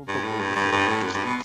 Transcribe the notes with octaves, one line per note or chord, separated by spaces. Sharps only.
G2
A2
G2
G2
G2
A2
F#2
G2
B2